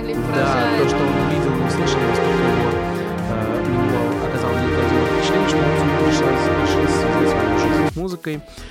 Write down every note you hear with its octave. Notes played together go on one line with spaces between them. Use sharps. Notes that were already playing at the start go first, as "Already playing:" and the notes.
Already playing: G2 D#3 D4 F4
F4 G#4
F2 D3 F3 G4 A#4
F4 G#4
G#2 F3
D4 F4
F4 G#4
F2 D#3 G4 A#4
D#4 G4
D4 F4
D4 F4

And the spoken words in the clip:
да, то, что он увидел и услышал, настолько его э, на него оказало неизгладимое впечатление, что, в общем, он решил, решил связать свою жизнь с музыкой.